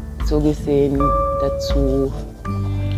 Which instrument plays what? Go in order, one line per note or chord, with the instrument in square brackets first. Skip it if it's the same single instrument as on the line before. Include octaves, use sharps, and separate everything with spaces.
[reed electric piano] C#2 C#5 D6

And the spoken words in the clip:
so gesehen dazu